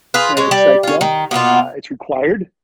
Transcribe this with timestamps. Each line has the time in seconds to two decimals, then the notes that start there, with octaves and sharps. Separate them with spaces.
0.14 F4 G#4 B4
0.37 G#3 C#4
0.51 G3
0.83 C#4 F4
1.01 D#3
1.31 B2 A#3 B3 F4